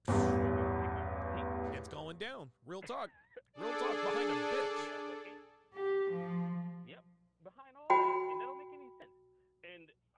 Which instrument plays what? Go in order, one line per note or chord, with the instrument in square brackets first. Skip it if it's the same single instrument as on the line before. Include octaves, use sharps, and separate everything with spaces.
[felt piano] A1 E2 G2
[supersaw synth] D4 G#4 A4 D5
[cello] G4
F3
[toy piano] F#4 G5 B5